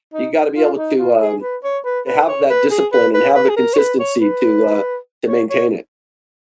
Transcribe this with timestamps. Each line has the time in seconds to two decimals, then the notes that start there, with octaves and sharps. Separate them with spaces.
0.14 D#4
0.56 F4
0.78 D#4
0.99 F4
1.20 G#4
1.42 B4
1.64 C#5
1.85 B4
2.06 B4
2.28 C#5
2.50 B4
2.71 G#4
2.93 B4
3.14 B4
3.35 B4
3.49 G#4
3.56 A#4
3.74 C#5
3.78 B4
4.00 C#5
4.21 B4
5.28 C#5
5.50 C#5